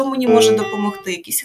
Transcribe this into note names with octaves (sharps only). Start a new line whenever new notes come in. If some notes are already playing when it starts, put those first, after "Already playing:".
A2
G4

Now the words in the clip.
мені може допомогти, якісь